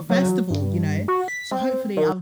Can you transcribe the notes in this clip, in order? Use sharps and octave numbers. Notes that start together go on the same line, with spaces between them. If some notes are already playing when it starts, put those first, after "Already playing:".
F#3
G2
F#4
B6
C4
D#3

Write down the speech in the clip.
popular. festival. You know, so hopefully I'll